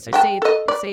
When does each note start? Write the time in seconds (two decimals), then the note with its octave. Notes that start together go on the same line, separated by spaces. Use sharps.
0.13 G#3 G5 A5
0.42 A4 D#5
0.68 D5